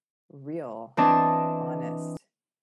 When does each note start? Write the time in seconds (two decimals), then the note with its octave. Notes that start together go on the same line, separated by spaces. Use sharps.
0.97 E3 C4 D4 D#5 A5